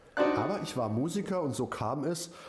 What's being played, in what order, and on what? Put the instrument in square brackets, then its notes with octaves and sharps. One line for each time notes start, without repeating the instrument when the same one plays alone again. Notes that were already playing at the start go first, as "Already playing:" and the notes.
[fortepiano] D4 D#4 F#4 C5 D5 F#6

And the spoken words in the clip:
Aber ich war Musiker und so kam es,